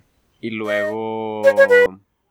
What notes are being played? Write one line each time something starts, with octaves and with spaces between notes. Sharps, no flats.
D#5
C#5
C#5
B4